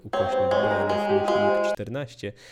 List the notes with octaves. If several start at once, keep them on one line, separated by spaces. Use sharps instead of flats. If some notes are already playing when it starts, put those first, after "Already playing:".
C4 C#5
C5
G#3 C#5
G#4
A#4
G#3 G#4
G4
E4
G#3 F4
C5